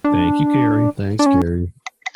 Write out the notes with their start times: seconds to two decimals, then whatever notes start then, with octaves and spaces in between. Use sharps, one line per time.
0.04 D4
1.19 D4
1.26 C#4